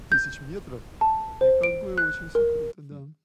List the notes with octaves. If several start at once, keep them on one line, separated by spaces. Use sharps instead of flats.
G6
A5
C5
D7
F#6
A#4